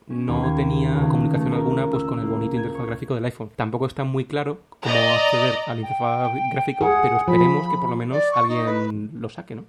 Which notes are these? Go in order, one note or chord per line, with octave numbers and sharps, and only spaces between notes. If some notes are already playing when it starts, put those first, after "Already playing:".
C#4
D#2
G#6
C#2
A3
A#4
E6
A#3
G#6
C#5
D5 D#5 A#5
G5
G#4 F#5
F3 B5
D5
C#6
D#4
B4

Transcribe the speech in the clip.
No tenía comunicación alguna pues con el bonito interfaz gráfico del iPhone. Tampoco está muy claro cómo acceder al interfaz gráfico, pero esperemos que por lo menos alguien lo saque, ¿no?